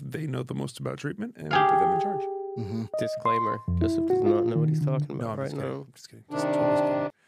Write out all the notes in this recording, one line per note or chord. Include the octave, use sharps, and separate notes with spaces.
G4 G#4 F5
D#5
C6
F2
E4
F#4
F4
D#3
D3
C3 D#3 D4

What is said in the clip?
They know the most about treatment, and we put them in charge. Hmm disclaimer: Joseph does not know what he's talking No, about I'm right now. I'm just kidding. Just total disclaimer.